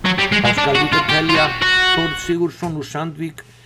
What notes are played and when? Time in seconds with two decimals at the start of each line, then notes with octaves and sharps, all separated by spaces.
0.05 F#3
0.19 G3
0.32 G#3
0.45 G#3
0.58 D4
0.75 F#4
0.93 F4
1.10 G4
1.30 F4
1.36 F#4
1.62 F#4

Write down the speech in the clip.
Þá skal líka telja Þórð Sigursson úr Sandvík